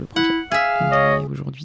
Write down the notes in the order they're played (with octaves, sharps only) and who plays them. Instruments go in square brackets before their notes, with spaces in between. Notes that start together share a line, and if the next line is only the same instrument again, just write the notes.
[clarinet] E4 [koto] F#5
[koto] G#4 E5 [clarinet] F5
[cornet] C#5 [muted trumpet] D#5